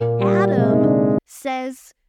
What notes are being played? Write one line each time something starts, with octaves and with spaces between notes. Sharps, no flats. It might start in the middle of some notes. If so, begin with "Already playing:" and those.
Already playing: A#2 A#3
G3
C3 G#3 C4
D#4
D3 D4